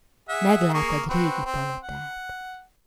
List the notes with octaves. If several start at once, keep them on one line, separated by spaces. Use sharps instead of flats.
G#4 E5 F#5
A#3 G#4 C#6
C4 F#4 B4
C4
F#5